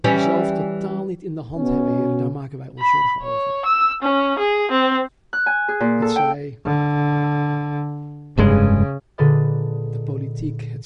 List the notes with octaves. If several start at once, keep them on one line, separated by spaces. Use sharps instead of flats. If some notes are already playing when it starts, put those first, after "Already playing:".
E3 G3 C#4
B2 C#4
B5
C#5
E6
C#4
G#4
C4
F#6
G#5
G#4
A#2
A4
G5
D3
F1 G2 C#3 G#3
A#2 D3 G#4 B4 D#5 A6